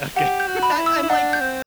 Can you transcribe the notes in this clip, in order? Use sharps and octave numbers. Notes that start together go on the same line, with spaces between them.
G4 F#5
G6
F#4
B5
D4
E4
E6
E4
D4 F#5
G6
C4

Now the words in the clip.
Okay. I, I'm like,